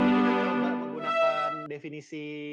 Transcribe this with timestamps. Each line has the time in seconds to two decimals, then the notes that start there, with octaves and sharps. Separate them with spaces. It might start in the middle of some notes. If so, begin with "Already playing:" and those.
Already playing: G3 B3 D4
1.03 E5